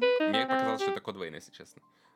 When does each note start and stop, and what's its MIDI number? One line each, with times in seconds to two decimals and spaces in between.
0.02 0.17 71
0.20 0.30 63
0.33 0.44 60
0.49 0.74 60
0.80 0.95 67